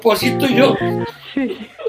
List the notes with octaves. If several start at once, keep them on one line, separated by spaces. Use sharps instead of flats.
A#2 F3 G4
C3 D#3 G3 G4
A#2 F3 F4
G#4
A#4